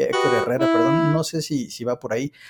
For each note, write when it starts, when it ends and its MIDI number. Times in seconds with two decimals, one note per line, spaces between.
0.13 0.41 66
0.13 0.41 67
0.13 0.41 71
0.13 0.41 75
0.60 1.14 64